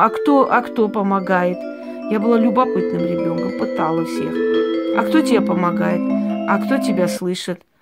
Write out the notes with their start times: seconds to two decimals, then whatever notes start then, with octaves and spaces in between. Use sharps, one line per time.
0.07 F4 A4
0.27 B3 B4
0.46 D4 D5
0.66 B3
0.85 F4
1.04 B3
1.19 C5
1.24 D4 D5
1.43 B3
1.53 E5
1.62 F4 D5
1.71 E5
1.83 B3 E5
2.02 D4 E5
2.21 B3 C5
2.41 B3 B4
2.60 B3 A4
2.80 E4 C5
2.99 E4 C5
3.18 B3 D5
3.38 B3 B4
3.49 C5
3.58 E4 B4
3.77 E4
3.97 B3
4.16 B3 G#4
4.35 E4 A4
4.54 E4 B4
4.74 E4 C5
4.94 G#3
5.13 C4
5.32 G#3
5.52 E4
5.71 G#3
5.90 C4 D5
6.10 G#3 E5
6.29 E4 F5
6.49 G#3 E5
6.69 C4 D5
6.88 G#3 C5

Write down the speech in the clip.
А кто, а кто помогает? Я была любопытным ребенком, пытала всех. А кто тебе помогает? А кто тебя слышит?